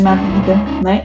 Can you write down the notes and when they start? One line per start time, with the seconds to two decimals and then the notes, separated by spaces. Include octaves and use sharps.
0.06 G3 G#3 C#4 D4
0.29 B2 A#3 E4
0.43 G#3 D#4 C#5
0.67 C#4 D#4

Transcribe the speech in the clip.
na vida, né?